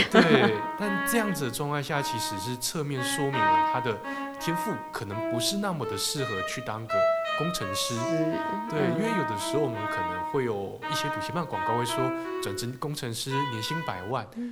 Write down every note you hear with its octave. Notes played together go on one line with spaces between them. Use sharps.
E4
D#4
C#4
D#4
C#4
D#4
C#4
D#4
E4
A4
D#5
E5
D#5
C#5
E4
D#4
E4
D#4
E4
D#4
D#4
D#4
E4
F#4
B4
B4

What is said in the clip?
对，但这样子的状态下，其实是侧面说明了他的天赋可能不是那么的适合去当个工程师。是，对，因为嗯有的时候我们可能会有一些补习班广告会说转职工程师年薪百万，